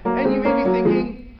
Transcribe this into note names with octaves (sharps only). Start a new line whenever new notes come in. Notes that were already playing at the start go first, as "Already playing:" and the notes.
F#3 A#3
G#3 C4
A#3 C#4
F#3 A#3
F3 G#3